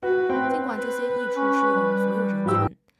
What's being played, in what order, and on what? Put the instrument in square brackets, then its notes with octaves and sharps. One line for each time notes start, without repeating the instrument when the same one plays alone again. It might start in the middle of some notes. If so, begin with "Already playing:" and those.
[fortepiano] F#4 [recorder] B4
[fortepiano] C4 G5
[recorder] B4
[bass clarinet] C#4
G3
[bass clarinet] G#2 [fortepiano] F3 G4 E6